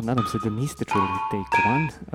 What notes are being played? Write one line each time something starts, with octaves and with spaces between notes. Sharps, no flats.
D#6
A5 B5 C#6
A#5 G#6 D7 D#7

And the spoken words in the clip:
Nadam se da niste čuli Take One, uh,